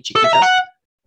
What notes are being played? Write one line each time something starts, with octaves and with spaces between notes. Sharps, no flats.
A4
E5
A#5
F#5